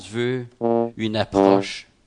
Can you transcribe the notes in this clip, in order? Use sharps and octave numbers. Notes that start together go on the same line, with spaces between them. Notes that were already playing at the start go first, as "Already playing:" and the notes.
A#2
G2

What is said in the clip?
veut une approche